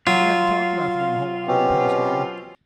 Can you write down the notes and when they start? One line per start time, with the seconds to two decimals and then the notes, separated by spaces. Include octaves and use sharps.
0.07 F#3 F4
0.80 F5
1.48 B2 C4 C#4 G4